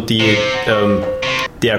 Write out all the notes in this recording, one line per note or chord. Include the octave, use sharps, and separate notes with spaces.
C3 C5
C5
F#5
C#6
C5
C5
C3 C#6